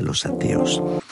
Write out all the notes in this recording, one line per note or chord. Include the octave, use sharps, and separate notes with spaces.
D#2 D3 F3 B3 C#4
C4 D4